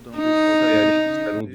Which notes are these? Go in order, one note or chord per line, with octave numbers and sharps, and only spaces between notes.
D#4